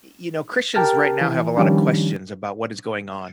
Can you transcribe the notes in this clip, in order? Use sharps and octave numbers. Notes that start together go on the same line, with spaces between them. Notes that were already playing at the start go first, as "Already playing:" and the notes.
G4 A#4 G5 A5 F6
E3
D#3 F3 G3 C#4 D4